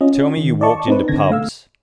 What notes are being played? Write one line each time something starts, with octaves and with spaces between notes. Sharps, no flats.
C#4 F4 D#5
D#3
D5 D#5 A5 C#6
C4 D#4 B4
D3 G#6 A#6
A3 F5 E6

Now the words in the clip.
Tell me you walked into pubs